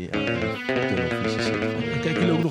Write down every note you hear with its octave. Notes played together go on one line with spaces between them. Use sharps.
G#2 C#4
A#2
C4
A2
B3
C3
B2 B3
C3
B2 B3
A#2
A2
A#2
A2
G#2
A2
A#3
G#2
A2